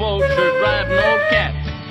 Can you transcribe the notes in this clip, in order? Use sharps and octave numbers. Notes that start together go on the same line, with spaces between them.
C#5
C#5
C5
C5
C#5
C#5
D#5
D5
D#5